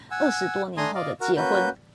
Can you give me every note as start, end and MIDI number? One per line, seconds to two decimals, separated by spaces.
0.11 0.62 78
0.11 0.62 80
0.11 0.62 88
0.77 0.91 57
0.77 0.91 62
0.77 0.91 80
0.77 0.91 82
0.77 0.91 84
0.77 0.91 87
0.95 1.12 74
0.95 1.12 75
0.95 1.12 77
1.21 1.31 66
1.21 1.31 70
1.37 1.69 58
1.37 1.69 61
1.37 1.69 66
1.37 1.69 71
1.37 1.69 91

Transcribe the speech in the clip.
二十多年后的结婚。